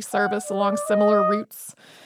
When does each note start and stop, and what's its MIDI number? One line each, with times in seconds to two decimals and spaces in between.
0.12 0.33 78
0.45 0.80 74
0.85 1.36 75